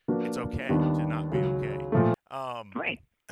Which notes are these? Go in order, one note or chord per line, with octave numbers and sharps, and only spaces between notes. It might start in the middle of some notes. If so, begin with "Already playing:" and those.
F3 A#3 D4 F#4 B4
D#2 D#3 G3 B3 D4
C#2 C#3 F#3
A#2 F3 A3